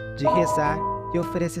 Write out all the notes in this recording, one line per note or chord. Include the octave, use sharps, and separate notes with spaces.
D#5 B5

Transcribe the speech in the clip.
de rezar e oferecer